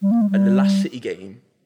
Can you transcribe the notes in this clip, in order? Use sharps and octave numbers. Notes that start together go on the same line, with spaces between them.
G3
A#3
G#3
G3